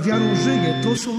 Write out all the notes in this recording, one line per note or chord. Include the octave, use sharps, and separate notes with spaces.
C3 F4 A6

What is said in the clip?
wiarą żyje. To są